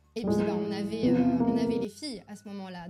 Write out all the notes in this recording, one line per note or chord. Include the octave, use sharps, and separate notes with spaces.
G3
A2 F3 G#3
E2 C3 F3 B3
A#3